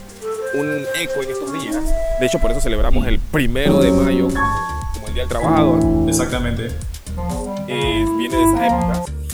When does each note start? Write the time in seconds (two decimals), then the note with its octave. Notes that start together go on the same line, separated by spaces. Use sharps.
0.22 A4
0.41 C5
0.85 C5
1.05 C5
1.26 G4
1.45 C#4
1.65 D#4
1.85 E5
3.65 F#2 F#3 G3 C4 C#4
4.35 A5 C#6 G#6 A6
5.40 D2 A2 E3 G#5 B6
7.17 F3
7.29 E2
7.43 G3
7.69 C#3
7.85 E4
8.30 E4
8.53 A#3
8.71 F3